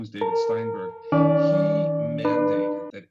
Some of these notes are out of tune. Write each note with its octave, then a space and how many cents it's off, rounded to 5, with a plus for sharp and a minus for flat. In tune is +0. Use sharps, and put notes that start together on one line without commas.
A#4 -20 A5 +0
D#3 +40 C#4 +40 D5 +0
D4 +35 B4 +0 B5 +0